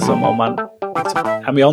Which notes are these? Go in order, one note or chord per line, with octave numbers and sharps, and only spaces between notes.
A2
C3 G5
G2
G3
A3
G3
E3 G5
G3 A5
E3 G5
A2 E5